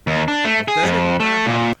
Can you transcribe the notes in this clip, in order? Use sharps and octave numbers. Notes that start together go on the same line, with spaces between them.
D#2
D4
A3
G#4
F2
A3
A#2